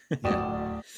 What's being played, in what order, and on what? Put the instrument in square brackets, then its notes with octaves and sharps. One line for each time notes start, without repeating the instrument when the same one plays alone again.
[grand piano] D1 F#4 D5 G5 D#6 E7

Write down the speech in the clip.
Yeah.